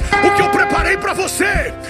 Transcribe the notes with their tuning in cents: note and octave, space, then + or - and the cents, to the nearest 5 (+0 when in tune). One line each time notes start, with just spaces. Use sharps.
G#4 -45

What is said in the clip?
o que eu preparei para você